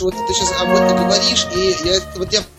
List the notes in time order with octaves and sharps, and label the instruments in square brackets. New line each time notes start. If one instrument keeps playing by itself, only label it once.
[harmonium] F3 A3 [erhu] A#4
[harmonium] F#3 A#3
[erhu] C#5
[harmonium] F#3 A#3
[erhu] D#5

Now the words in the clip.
вот ты сейчас об этом говоришь, и я вот я